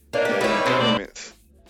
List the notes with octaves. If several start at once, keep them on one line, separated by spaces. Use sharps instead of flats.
A#3 D4 B4 C#5 D#5 F5
G4
G3 D#4 E4 G#4 B4 C#5
B2 B3 C4
D3 A3 C5 D5